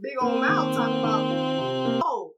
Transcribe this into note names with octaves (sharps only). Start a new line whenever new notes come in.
A#3 C4
D#3
A#3
D#3
F4
C3
A#3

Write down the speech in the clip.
big old mouth talking about, oh,